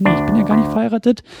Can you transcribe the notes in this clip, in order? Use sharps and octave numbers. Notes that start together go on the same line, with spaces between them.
D2 D4
D2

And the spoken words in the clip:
nee, ich bin ja gar nicht verheiratet.